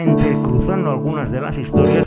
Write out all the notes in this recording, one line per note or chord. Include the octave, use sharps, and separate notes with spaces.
D3 A3 E4
F#2 D3 A3 D4 F#4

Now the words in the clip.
entrecruzando algunas de las historias,